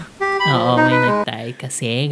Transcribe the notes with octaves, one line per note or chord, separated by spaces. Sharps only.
G4
B5
F3
D#4
B4
G#3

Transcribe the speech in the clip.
Oo, may nagtay kasi.